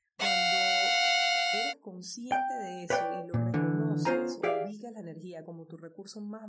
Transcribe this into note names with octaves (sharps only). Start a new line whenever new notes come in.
F5 F#5
G5
B4 C#5 D5 F#5 G5
A#2
D3 E3
B3 C#4 F4 C5 G#5 A#5
G4 G#4 D5 E5 F5